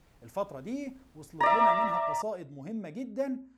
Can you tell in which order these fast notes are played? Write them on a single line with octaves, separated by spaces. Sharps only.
A#5 D5 E5